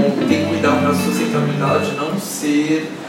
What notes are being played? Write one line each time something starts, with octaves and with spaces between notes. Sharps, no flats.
C4
G2 D4
A3
G2 C4
F#3
A#3 A4
A#3
D3
G3
G2 A4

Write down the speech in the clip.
tem que cuidar para a sustentabilidade não ser